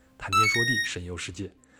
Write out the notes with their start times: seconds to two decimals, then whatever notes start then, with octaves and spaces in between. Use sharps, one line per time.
0.33 E6
0.44 C#7
0.54 A#6